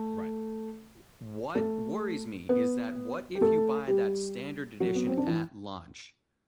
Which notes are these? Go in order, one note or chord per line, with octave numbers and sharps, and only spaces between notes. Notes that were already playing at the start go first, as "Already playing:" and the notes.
Already playing: A3 A4
A3 A4
B3 B4
G4
A3 A4
G3 G4
F#3 F#4
B3
C4
D4
E3 E4